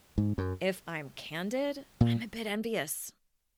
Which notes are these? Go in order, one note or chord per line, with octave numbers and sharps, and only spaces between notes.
G#2
F#2
A#2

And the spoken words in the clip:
if I'm candid, I'm a bit envious.